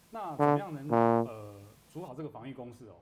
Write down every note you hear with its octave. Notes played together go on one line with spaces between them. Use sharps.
D3
A#2